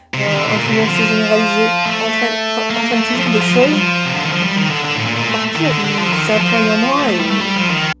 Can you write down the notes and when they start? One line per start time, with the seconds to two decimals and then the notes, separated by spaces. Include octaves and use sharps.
0.14 C3
0.25 D#3
0.36 D3
0.46 A#2
0.57 A#2
0.67 C3
0.78 D3
0.88 F3
1.85 A3
2.70 A#3
2.93 A3
3.14 F3
3.27 F3
3.42 F3
3.56 F3
3.64 G3
3.72 F3
4.05 C3
4.14 D3
4.24 D#3
4.33 F3
4.42 G3
4.56 D#3
4.70 D3
4.84 D3
4.95 A2
5.06 A#2
5.16 A#2
5.28 A3
5.55 D#3
5.71 D3
5.85 D3
5.99 F3
6.13 D#3
6.27 F3
6.41 F3
6.99 A3
7.09 A3
7.20 G3
7.31 A3
7.41 G3
7.56 F3
7.70 D#3